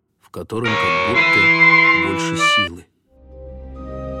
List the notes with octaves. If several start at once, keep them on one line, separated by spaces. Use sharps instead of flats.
A#4 C#5
E4 B4 C6
D5